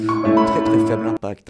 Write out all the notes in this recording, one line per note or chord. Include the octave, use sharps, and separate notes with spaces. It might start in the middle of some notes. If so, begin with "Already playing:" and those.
Already playing: A2
C#6
A3 C#4 E4
B5
A2